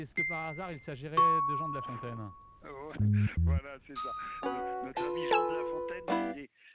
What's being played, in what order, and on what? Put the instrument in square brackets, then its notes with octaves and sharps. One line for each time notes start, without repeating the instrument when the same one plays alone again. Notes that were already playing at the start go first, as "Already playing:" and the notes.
[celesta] C7
C#6
[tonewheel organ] G#2
E2
[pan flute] D#6
[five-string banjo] C#4 B4 [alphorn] F#4
[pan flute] F4 [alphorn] B4 [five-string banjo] A5
[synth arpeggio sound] A4 G#5 E6
[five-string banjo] G3 B3 E4 [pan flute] F5